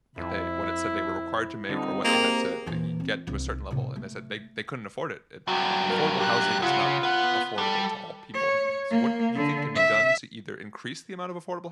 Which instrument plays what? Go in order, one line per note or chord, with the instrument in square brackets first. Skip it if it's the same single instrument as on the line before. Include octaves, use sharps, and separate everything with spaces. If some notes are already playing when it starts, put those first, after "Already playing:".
[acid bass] F2 [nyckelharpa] E4
[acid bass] D3 [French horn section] G3 C4 F4 [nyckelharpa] D#4
[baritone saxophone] A#3 [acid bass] C4 [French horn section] G4 G#4 A#4
[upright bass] D#1 E3
C4
C2 D#4
A2 C3
A3
[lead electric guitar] G2 F#3 [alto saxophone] F#4 [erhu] G5
[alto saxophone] A#4
[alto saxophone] G4 [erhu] F#6
[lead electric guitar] C#3 [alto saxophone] F4 [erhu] F#5
[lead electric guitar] B4 F#5 [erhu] F#6
[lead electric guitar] G3 [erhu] A4
[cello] C#5
A#3
D3
E5